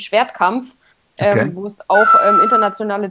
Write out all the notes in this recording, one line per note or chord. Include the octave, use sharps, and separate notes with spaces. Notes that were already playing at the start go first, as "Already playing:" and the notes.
F#6
F6
E6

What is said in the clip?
Schwertkampf, okay. ähm, wo es auch ähm, internationale